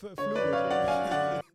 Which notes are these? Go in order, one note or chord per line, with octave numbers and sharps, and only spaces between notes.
D3 C#5
B4 D5
F#2
C#5 F5
F#3
D5 F#5
C#4 F5 G#5
D3 D5 F#5